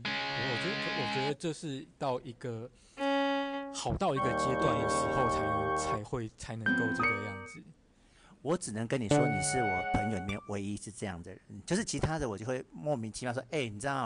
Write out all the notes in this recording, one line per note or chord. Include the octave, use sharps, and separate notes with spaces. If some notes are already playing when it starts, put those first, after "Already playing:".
G#3 C#4
C#4
D#2 G3 C#6 G6
F3 B3 C4 G6
A#4 D5 D#6 C#7
D3 G#3 C#5 F#5
D6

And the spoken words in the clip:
不过我觉得，可我觉得这是到一个好到一个阶段的时候，才能才会才能够这个样子。我只能跟你说，你是我朋友里面唯一是这样的人，就是其他的我就会莫名其妙说，哎、欸，你知道吗？